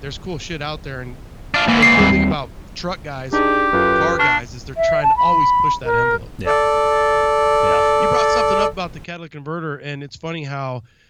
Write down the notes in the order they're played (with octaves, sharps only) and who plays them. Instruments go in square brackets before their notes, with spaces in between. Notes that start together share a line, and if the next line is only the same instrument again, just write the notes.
[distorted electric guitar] D4 F4
[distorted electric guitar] G#2 E3 [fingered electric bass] A#3
[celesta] C7
[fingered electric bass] D#2 G3 C4
[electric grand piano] D4 D#4 D5 [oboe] G4 [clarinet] G#4
[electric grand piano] F#2 F4 A4 [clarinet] B4
[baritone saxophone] D4 [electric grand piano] C#6 F6
[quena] E5
A5
B5
A#4
[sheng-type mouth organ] A4 D5